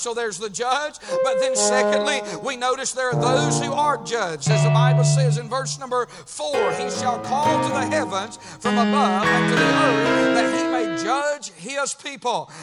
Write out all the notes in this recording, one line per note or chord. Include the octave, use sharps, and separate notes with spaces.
C5
G#3
A#2 D3
D3 E5
F#4 G#4 B4 C5 D#5 F5
F#3
E2 A2
D2
C3 A#3 D#4 C5 D#5
G#2 G4
G#3
E2 E3 G#3 C#6 G#6 A#6
C#3 D#4 D#5 G6
C4 E4 A#4 C5
E4